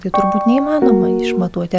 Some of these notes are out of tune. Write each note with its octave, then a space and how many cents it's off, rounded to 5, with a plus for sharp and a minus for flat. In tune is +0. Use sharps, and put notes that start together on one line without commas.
D5 +25 G5 +0 C#6 +0
A#3 +15 F#4 +0 A#4 -5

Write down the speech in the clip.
Tai turbūt neįmanoma išmatuoti.